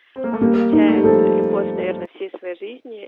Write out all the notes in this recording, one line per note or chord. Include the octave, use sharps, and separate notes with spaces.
C4
A#3
A3
G3 A#3
D#4
A3
G3
F3 A4
G3